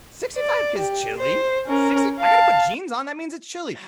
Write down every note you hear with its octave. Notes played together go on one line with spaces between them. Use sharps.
D5
G4
C5
C#4 A#4
F5 A5